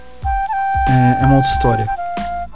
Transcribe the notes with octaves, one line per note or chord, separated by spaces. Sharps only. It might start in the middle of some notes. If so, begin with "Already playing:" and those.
G5
A5
G5
G5
F5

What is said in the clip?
é, é uma outra história,